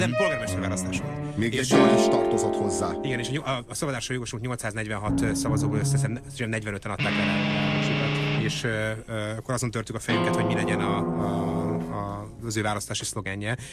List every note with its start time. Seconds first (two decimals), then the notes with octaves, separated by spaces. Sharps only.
0.12 D#5
0.43 F#2
1.00 D3
1.71 G#3 A3 C#4 D#4 F4 G4
5.07 D1 A#1 C#4
5.47 D2 G#2 C#3 D4
5.82 C#3
6.99 D3 G#3
10.10 E2 F3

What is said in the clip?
Nem, polgármesterválasztás volt. Még és, egy dal ö, is tartozott hozzá. igen, és a, a, a szavazásra jogosult 846 ö, szavazóból összesen 45-en adták le rá, rá a voksukat. És ö, ö, akkor azon törtük a fejünket, hogy mi legyen a, a, a, az ő választási szlogenje.